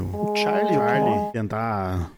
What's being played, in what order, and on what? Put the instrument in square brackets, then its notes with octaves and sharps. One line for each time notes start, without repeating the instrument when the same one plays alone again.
[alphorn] G#3